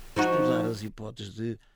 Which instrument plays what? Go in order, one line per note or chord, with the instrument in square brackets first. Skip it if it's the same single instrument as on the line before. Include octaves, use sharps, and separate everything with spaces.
[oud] F3 D#4 F#4